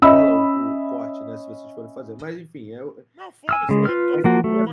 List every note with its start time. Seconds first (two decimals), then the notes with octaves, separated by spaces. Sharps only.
0.02 C#4 D#5 E5 B5 E6
3.49 G#5 E6 F6
3.69 C#3 G#3
3.85 F4 B4 F6
4.24 F3 A#3 F#4
4.44 A3